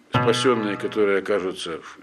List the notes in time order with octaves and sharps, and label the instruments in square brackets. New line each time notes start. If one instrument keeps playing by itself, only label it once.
[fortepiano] B2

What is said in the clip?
спасенные, которые окажутся